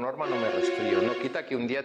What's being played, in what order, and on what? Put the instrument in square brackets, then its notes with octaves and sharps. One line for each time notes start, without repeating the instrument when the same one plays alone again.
[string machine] F4 F#4 C#5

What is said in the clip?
norma no me resfrío. No quita que un día